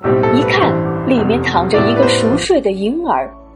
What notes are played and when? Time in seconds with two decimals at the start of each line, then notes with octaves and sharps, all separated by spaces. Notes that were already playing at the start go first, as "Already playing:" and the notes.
0.04 B1 A2 G3 C4 G4
0.23 A4
0.42 B4
0.61 A1 G2 E3 C5
1.17 F1 E2 C3
1.74 A2 G3 B3 E4 D5
1.96 B4
2.03 C5
2.30 F3